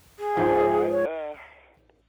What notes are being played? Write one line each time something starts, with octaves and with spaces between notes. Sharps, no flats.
G#4
G#2 F3
C#5